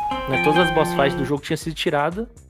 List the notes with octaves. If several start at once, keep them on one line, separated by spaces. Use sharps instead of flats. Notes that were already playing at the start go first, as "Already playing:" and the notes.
Already playing: G#5
C4
F3 G5
G#5
C4 G5
F3
E3